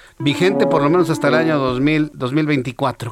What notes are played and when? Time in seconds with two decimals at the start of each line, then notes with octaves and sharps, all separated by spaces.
0.20 E4
0.30 D4
0.40 C#4
0.50 C#3 B3
0.62 C#4
0.70 E4
0.75 D4
0.88 E4
1.00 E4
1.14 D4
1.26 B2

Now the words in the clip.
vigente por lo menos hasta el año 2000, 2024.